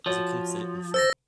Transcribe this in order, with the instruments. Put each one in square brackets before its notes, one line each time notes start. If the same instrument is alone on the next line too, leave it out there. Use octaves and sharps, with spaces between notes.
[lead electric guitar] F3 [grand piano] F#4 C#5
[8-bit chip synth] C5 [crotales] E6 A6 A#6